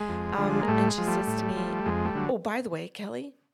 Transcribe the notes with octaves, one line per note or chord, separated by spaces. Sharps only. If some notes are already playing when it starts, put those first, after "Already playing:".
Already playing: G#3
F2
D3 F3
A#3
A2 G3 A3
G#3
F3
G3 A3
A2
F3
F2 G#3
G3 A3
D3 F#3